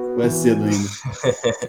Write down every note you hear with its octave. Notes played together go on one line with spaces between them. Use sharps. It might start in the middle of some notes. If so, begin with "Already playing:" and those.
Already playing: B3 F#4
E3